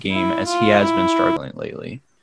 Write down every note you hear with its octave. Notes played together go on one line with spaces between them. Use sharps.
E4
F4
E4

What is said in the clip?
game as he has been struggling lately.